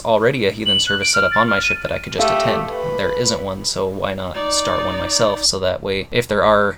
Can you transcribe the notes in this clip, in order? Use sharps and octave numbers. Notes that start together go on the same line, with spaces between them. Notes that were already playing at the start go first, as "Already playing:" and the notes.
F#7
F#6
D7
F6
A6
F6
D#7
A3 G4 A4 E5 F5
B4
D#4 D5